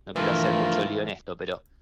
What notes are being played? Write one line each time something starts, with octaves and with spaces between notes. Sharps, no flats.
G2 E3 F3 A3 F4 A#4